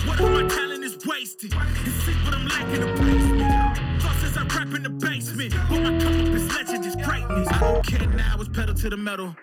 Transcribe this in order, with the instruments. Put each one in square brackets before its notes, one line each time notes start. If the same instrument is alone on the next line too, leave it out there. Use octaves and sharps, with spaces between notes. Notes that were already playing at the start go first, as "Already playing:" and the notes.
[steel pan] F#4 A4
[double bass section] G#1 F#2 F#3 [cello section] A#4
[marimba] C#4
[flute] G#5
[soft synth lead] C#3
A#2
E4
[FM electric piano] F4 F#5
G#1
G#1 D2 F#3 D#5 D6 F6
E3 F4 G5 A5 D6
A4 A#4 D#5 F5 G#5 A#5